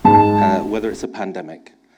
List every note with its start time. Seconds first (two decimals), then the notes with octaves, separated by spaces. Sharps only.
0.05 G#2 A5